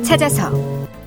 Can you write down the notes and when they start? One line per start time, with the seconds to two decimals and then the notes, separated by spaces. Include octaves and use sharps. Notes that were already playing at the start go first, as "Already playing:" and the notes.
Already playing: A#3
0.11 C#3
0.32 C#3
0.52 C#3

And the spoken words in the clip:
찾아서.